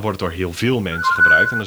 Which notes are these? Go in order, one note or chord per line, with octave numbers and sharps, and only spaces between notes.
F6
F#6
C6
F6
F#6